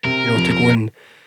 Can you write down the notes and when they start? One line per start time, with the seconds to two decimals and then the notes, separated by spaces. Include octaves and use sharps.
0.04 C3 A#4
0.35 F2
0.51 A#4